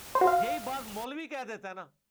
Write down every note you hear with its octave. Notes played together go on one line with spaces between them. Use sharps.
C5
F#4
F5